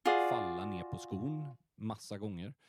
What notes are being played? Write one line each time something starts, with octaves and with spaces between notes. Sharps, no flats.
F4 F#4 G#4 D5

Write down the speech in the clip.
falla ner på skon massa gånger.